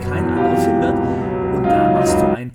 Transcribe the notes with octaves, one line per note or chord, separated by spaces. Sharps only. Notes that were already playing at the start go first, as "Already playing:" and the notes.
Already playing: F#2 B2 F#3 B4
E2
C3 F4 G4
E3
C#2
B2
F#3
C#2
C#3 D#4 F4
F#3
D#4 F4
C#2